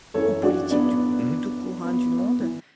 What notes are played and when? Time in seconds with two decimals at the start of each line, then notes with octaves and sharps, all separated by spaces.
0.14 F#2 E3 A4 C#5
0.43 D4 F#4
0.71 B3 D4
1.84 B3
2.40 E3